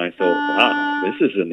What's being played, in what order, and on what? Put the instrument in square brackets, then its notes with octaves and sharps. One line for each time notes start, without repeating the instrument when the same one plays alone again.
[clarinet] D4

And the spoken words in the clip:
I thought, wow, this is an